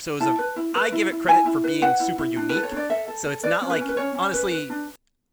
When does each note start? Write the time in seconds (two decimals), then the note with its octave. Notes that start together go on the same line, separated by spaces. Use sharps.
0.20 E4 A5
0.38 B4
0.56 E4
0.75 B4
0.92 E4
1.11 E4
1.28 E4 G#5
1.46 E4
1.64 B4
1.82 B4 F#5
2.00 E4
2.18 E4
2.36 D4
2.50 A4 B4
2.63 C#5
2.72 D4 D5
2.90 A4 E5
3.08 A4
3.25 A4
3.43 B4 D5
3.61 C#4
3.70 B4
3.79 C#4
3.88 B4
3.97 C#4 C#5
4.15 C#4
4.33 B4
4.51 B4
4.70 D4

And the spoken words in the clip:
So it was a. I give it credit for being super unique. So it's not like honestly,